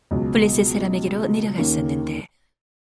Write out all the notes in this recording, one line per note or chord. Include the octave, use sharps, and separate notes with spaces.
C#2 B2 F#3
D#2 D#3 A#3 C#4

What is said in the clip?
블레셋 사람에게로 내려갔었는데